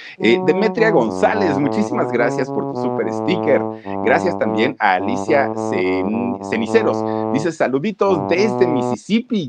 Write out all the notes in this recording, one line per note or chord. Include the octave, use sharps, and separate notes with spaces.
F#3
E3
F#2
G2
A2
B2
C#3
C#3
B2
A2
G2
A2
G2
A2
A2
F#2
G2
G2
A2
G2
B2